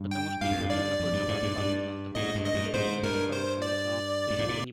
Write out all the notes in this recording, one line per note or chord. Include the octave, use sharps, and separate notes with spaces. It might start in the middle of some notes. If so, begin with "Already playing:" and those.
Already playing: G2
G5
G2 F5
F2
G2
D5
F2
G2
G#2
G2
G2
G#2 D#5
G2
D#5
G2
G#2 C5
G2 A#4
C5
D5
G2
G#2
A#2